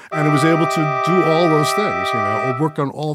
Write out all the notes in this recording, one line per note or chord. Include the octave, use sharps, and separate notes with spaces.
G4 D#5 E5 D6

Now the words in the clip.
And it was able to do all those things, you know, or work on all